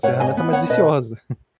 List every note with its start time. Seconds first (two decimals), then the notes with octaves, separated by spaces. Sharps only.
0.03 G#2 C#5 F#5
0.20 D#5 G#5
0.37 B3
0.53 C#5 F#5
0.70 B2 B4 D#5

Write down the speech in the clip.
ferramenta mais viciosa.